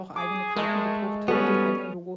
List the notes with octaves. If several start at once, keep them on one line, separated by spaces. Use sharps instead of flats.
G#4 D6
G#3 A3 A#4 D#5
G3 B3 C#4 F#4 A4 C#6